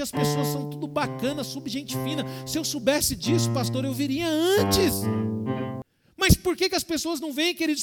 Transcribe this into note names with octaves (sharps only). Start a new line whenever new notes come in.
D3
C3
C3
A#2
G2
A2
C3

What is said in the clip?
e as pessoas são tudo bacana, sub gente fina. Se eu soubesse disso, pastor, eu viria antes. Mas por que, que as pessoas não vêm, queridos?